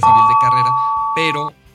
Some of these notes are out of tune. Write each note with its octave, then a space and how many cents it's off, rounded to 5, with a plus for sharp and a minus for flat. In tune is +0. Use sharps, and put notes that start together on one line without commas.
A5 +10 C#6 +45